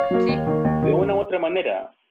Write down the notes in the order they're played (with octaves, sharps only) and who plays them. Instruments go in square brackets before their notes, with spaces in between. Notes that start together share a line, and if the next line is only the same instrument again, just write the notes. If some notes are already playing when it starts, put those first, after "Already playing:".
Already playing: [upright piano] C#5 F5
F#3 A#3
D#2
D#3 A#3
D#2
D#3 F#3
F#2